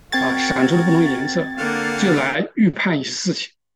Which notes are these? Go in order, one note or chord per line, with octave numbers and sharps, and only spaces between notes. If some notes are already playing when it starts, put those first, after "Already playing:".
C4 F#4 A#4 G5 G#6 A6
D3 A#3 F5 F#5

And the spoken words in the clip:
啊闪出的不同颜色，就来预判一些事情